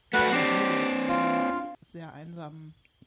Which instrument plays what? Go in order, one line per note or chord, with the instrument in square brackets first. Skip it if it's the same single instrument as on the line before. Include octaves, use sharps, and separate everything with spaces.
[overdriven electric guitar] A3 F#4 [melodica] B4 F#5
[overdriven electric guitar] C4 D4 [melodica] G4
[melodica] F4